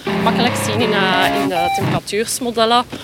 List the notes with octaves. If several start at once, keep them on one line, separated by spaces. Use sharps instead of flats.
F2 C#3 G#3 G4
G#2 C5 C#5
F#3 G#4
C#4 G#4 D#5 F5
G5
G#2 C3 D#3 F3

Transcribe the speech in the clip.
makkelijk zien in, eh, in de temperatuursmodellen